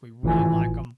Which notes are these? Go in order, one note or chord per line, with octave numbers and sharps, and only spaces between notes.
G#1 A2 E3 F4 G#5